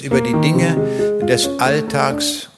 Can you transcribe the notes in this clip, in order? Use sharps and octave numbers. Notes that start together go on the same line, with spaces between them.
A#3
D#3
C3
G#3
G#3
F4
C#4
A3
A3
D4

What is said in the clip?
über die Dinge des Alltags